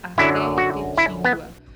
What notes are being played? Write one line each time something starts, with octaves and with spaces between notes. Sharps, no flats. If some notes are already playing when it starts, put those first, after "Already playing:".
F#2 D3 F#3 E4
F#4
E4
B3